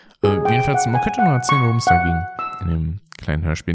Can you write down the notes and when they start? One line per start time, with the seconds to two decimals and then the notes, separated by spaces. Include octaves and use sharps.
0.24 G#4
0.45 G5
0.74 F#5
0.95 G#5
1.19 F#5
1.49 C#6
1.87 F#5
2.39 E6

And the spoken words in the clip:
Äh, jedenfalls, man könnte noch erzählen, worum es da ging in dem kleinen Hörspiel.